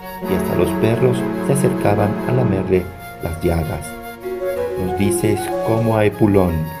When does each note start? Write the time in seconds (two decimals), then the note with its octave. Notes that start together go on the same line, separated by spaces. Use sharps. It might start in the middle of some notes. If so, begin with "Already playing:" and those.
0.21 F#3 A3 E4 G#4
4.23 F#4
4.39 C#5
4.56 B4
4.69 F#4
4.87 F#5
5.03 F4
5.21 F4
5.35 F#5
5.51 C#5
5.76 C#5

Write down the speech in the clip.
y hasta los perros se acercaban a lamerle las llagas. Nos dices cómo a Epulón